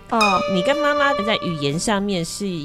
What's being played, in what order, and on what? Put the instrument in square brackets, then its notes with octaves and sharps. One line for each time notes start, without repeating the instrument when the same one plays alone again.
[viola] D5 [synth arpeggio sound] D#6